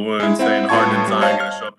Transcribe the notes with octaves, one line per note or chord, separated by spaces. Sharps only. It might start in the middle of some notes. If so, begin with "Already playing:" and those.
G#3 E4
C4 E4 F#5
A2 B3 F4 A5 C#6 G#6
G3
C5 C#5 D#5 F5 A5
F6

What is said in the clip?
wound, saying Harden and Zion going to show up